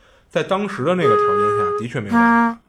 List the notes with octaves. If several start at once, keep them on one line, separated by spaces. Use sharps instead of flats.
G#4
A#3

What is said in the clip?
在当时的那个条件下，的确没有办法。